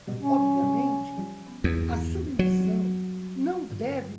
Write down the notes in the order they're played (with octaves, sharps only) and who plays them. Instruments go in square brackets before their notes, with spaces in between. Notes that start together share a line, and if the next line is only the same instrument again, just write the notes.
[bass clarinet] C#4
[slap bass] E2
F#3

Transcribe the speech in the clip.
Obviamente, a submissão não deve